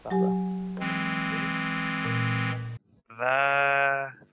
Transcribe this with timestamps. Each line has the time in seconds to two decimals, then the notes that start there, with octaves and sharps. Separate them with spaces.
0.10 F#3 G4 G#5
0.80 E3 G#3 C4
2.05 A#2